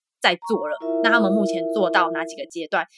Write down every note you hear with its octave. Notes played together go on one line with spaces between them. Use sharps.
A#5 C#6
E4 F4 A#4 E5